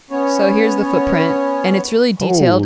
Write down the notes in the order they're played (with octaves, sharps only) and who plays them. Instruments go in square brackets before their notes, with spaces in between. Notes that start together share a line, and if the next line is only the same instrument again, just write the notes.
[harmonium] B3 C#4 C#5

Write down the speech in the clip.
So here's the footprint, and it's really detailed.